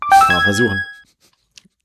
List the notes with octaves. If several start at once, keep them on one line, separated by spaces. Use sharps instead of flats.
D6
G5
E6
G#6